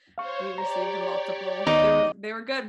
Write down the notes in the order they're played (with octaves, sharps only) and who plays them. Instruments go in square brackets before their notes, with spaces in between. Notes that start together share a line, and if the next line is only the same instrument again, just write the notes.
[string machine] C5 C#5 [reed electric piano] F5 C#6
[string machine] G4 C#5 D5 [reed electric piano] A#5
[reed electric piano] D#3 B3 [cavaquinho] D#4 D6 [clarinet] D#5